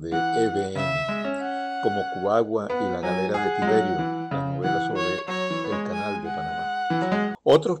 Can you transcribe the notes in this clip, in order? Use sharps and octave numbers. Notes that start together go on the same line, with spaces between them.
E3 F#5
C#3 E5
G#3
C#4
F#5
B3 F#5
F#3 G#5
G#4 F#5
G#3
F#3
E3
C#3
E3 F#5
C#5
F#3 C#5
E3
B3
G#3
G#5
F#5
E3
F#3
G#3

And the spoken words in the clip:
de EBN, como Cubagua y La Galera de Tiberio, la novela sobre el Canal de Panamá. Otros